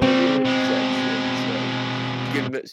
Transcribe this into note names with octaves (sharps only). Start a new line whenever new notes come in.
C#3 G3 C4
B2 G#3